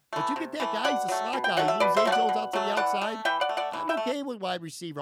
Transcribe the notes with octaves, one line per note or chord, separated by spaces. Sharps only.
E3 A3
C3
E3 A3
B2 D5 F#5
F#3 A3
B2
G5
F#3 A3 F#5
E5
B2 B4 D5
C5 E5
F#3 A3
D5 F#5
B2
F#3 A3
E3 D5 F#5
A3
E3 E5 G5
D5 F#5
A3
D5 F#5
E3
E5 G5
A3